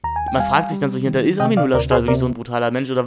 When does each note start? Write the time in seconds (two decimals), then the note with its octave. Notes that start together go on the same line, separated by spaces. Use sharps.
0.04 D#2 A#5
0.16 G#5
0.28 G5
0.38 G3 F5 G#5
0.72 G3
1.06 D#3
1.40 C3 D#5 G5
1.57 D5 F5
1.74 D2 A#4 D5
1.91 G#4 C5
2.08 C3 A#4 D5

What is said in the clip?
man fragt sich dann so hinter, ist Armin Müller-Stahl wirklich so ein brutaler Mensch oder